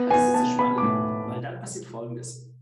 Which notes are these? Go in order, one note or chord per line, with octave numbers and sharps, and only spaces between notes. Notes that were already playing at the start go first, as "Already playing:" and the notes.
Already playing: B3
B3 G#5
B3 A5
B3 B5
D6
A2